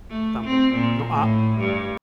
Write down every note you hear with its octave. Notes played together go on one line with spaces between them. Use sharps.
A3
C4
A#2
A2
G2